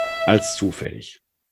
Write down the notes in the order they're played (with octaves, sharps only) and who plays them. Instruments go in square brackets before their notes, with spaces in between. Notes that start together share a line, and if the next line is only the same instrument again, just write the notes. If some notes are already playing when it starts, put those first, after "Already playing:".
Already playing: [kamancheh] E5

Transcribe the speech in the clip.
als zufällig.